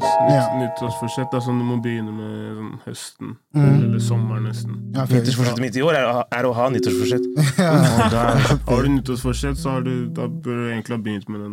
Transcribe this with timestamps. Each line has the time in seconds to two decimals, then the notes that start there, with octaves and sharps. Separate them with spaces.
0.01 A#4 E5 G#5
3.63 A#2 G3
6.68 C4 F#4
7.89 F#2
8.14 D#1
8.48 A1
9.03 C3
9.23 A#1
9.58 E3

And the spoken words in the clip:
Altså. Nytt, Ja. Nyttårsforsett er sånn du må begynne med sånn høsten. Mm. Eller sommeren, nesten. Ja, Nyttårsforsettet mitt i år er, er å ha nyttårsforsett. Oh, Har du nyttårsforsett, så har du, da bør du egentlig ha begynt med det